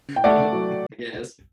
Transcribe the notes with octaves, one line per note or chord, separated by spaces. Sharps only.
G5
A3 D5 F#5
F#3